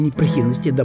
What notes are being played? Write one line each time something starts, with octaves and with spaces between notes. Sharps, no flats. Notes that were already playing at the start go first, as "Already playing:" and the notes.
E3 G#3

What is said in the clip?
непрыхільнасці да